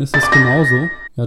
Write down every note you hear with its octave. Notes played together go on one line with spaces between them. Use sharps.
A6
D6
A#6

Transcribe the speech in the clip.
ist es genauso. Ja,